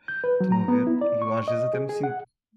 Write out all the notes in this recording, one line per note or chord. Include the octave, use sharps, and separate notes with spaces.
G6
B4
F#3
A#5
B3
E4
D5
C#6
D#5
G#4
G#4
F#5